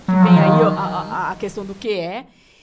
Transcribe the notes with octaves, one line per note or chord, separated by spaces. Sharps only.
F#3
F3
D#3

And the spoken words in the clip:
Que vem aí a, a, a questão do que é.